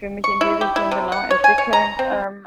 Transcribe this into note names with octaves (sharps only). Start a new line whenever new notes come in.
C#6
E4
G4
E4
C3
F#5
C#5
G#5
C#5
A#5
C4